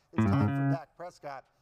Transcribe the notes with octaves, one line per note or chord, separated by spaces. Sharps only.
A2
G2
C#3
G#2
C#3